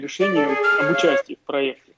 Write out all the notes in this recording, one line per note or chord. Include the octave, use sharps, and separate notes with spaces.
D5
A4
G#4
F6
C#5
F5
C#5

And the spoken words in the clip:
решение об участии в проекте.